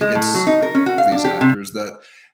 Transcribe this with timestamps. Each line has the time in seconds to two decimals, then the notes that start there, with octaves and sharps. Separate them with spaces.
0.01 G#3
0.15 A2
0.34 F#3
0.47 D#4
0.62 A#4
0.75 C#4
0.86 F#4
0.98 F5
1.12 D4
1.25 G4
1.41 C3